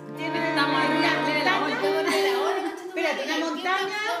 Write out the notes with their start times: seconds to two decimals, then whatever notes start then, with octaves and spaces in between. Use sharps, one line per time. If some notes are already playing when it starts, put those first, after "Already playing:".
Already playing: D3 F3
0.18 D#4
1.79 G4
2.11 G4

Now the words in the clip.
lleno de Estamos en una montaña. De la hora, Espérate, una ¿qué montaña,